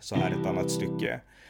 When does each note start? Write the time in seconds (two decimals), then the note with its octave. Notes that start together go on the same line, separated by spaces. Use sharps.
0.15 C3 E3 G3 B3 D4